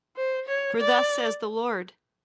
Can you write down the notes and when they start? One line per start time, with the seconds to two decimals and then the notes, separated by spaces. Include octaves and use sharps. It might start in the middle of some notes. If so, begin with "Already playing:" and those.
0.16 C5
0.48 C#5
0.80 D5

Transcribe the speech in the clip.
For thus says the Lord